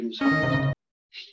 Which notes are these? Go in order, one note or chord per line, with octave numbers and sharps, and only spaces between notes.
C#4 D#5
D#3
C3
C#3